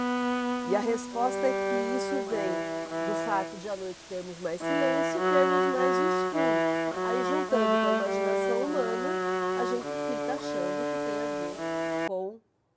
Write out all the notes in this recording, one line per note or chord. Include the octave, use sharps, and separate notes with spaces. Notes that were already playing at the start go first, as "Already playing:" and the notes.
Already playing: B3
G3
E3
E3
E3
F#3
F#3
E3
F#3
A3
G3
F#3
D3
D3
E3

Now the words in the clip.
E a resposta é que isso vem do fato de à noite termos mais silêncio e termos mais o escuro. Aí, juntando com a imaginação humana, a gente fica achando que tem a ver com